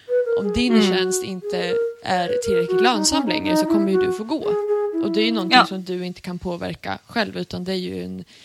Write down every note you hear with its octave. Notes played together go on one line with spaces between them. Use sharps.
B4
A#4
G#4
F#4
G#4
B4
A#4
C#5
B4
A#4
F#4
D#4
C#4
D#4
D#4
E4
F#4
G#4
G#4
E4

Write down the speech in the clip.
Om din Mm. tjänst inte är tillräckligt lönsam längre så kommer ju du få gå. Och det är ju någonting Ja. som du inte kan påverka själv utan det är ju en